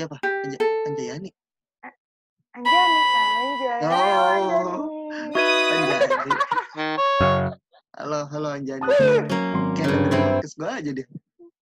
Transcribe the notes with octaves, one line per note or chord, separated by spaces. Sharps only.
G4
A4
B5
G5
D#4 F#4 B4 E5 C#6 D#6 G#6 D#7
D#3
C#5
F#2 C#3
A5 D#6 F#6
D3 A3 A#4
F#3 A#3 C#4
G#1 F#3 C6
G2 C#3
G2 C4 E4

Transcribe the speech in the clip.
Anjayani Anjani Anjay Oh. Ayo, Anjani. Anjani. Halo halo Anjani. Kayak dengerin podcast gue aja deh.